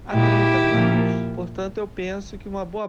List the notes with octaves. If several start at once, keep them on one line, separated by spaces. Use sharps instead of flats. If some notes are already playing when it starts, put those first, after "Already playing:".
A#2 G#3 E4 G4
A#2 F3 A#3